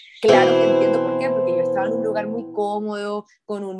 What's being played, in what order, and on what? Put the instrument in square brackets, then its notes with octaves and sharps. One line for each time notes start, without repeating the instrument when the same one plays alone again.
[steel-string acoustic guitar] B2 E3 C4 E4 C5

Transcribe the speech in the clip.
claro que entiendo por qué, porque yo estaba en un lugar muy cómodo, con un